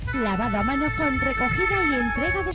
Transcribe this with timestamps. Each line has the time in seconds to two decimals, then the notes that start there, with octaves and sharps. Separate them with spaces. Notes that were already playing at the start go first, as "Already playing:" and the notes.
0.08 B4
0.13 A4
1.92 G#5
2.15 C#5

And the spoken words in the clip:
Lavado a mano con recogida y entrega de